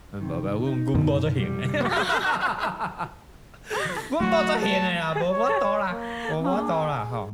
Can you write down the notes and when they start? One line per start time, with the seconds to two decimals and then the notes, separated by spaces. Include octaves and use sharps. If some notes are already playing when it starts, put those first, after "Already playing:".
0.21 F#2 C3 D#3
0.67 D#4
0.95 F#2 B2
1.36 C2 G3
4.20 F#3 A3 F#4
4.61 A5
5.31 C#5
5.91 A#3
6.51 G#4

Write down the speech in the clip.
嗯，不不，我我冇做行哎。我冇做行的啦，我我多啦，我我多啦，哈。